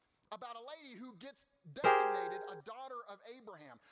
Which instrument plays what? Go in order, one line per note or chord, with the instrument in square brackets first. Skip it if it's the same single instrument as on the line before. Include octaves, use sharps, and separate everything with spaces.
[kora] G4 G#4 A#4 C5